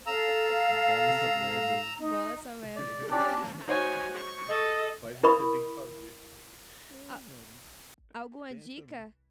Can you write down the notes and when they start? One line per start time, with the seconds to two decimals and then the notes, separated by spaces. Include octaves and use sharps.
0.07 A4 F5 A#5 E6
1.98 D#4
2.76 D5
3.11 C#4 D4 G4 D5
3.68 D#4 F#4 C5 C#5 G#5
4.15 C#6
4.49 A4 D#5
5.23 E4 A#4 D#5 B5 C#6 D#6